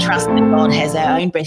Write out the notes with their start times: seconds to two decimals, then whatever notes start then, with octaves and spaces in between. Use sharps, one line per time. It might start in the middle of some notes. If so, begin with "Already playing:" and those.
Already playing: A#1
0.15 A4
0.27 A2 A3 C4
0.41 A4
0.66 A#1
1.04 C4